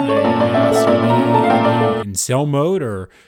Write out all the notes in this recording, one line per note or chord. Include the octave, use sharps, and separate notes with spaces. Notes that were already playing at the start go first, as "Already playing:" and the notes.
Already playing: C#4 A5
A3 C#5
D5
A#2
A#2 D5
C#4 E5
D5
A3 E5
A#2 D5
A#2
A#5
C#4
A3 A5
F5
A#2 G5
A#2 D5
A3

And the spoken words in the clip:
I, I asked, are they are they in sell mode or